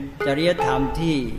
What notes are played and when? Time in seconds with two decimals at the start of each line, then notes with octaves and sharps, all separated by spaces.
0.20 G#4 F#6 C7
0.59 A4 G#5 A5